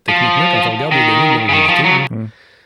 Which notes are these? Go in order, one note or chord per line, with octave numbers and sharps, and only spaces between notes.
F3
D#3
C#3
D#3
F3
F#3